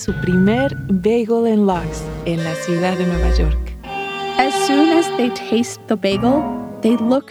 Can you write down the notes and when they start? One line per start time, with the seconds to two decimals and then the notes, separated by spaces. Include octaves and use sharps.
0.08 G1 C2 D#3 F#6
1.71 A1 D#3
2.38 C5 D5 A#6
2.76 F#4
3.14 A#1
3.81 A#3 G4
6.11 B1 E2 B2 D6 F7
6.25 C#5 D5 F5 F#5 A#5 B5
6.37 G#3
6.72 B3
6.87 D#4 F#4 A#5 D6 G7
7.01 F2 A#5